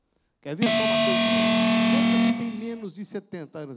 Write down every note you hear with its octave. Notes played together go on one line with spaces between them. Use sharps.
A#3 E5